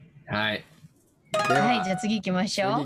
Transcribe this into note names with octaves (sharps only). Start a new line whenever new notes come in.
D#5
G#5
D#6
F5
F#5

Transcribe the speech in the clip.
はい。では、はい、じゃあ次行きましょう次行。